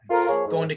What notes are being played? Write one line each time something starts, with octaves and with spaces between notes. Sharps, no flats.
F2 F4 A#4
F3 A#3 G#4 C#5
G#2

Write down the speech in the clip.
and going to